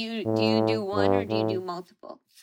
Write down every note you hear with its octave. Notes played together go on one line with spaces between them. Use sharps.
A2
G2
A2